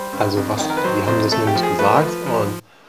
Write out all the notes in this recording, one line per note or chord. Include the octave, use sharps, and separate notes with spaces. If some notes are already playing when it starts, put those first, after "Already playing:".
Already playing: G3 C5
G2
F2
D#3
A#4
B4
F#3 C5
F2 C5
A3 A4
G4
F3
G#4
A3 B4
F3
F3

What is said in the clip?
also was, die haben das mir nicht gesagt und